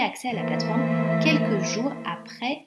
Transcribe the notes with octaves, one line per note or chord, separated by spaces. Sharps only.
E3 A3 A#3 C5 E5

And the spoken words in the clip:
accès à la plateforme quelques jours après